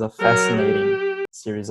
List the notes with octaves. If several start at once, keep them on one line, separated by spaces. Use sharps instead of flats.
F#3 A#4
G4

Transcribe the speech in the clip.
a fascinating series